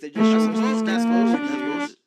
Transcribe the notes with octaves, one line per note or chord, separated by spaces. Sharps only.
A3
A3
A#3
D4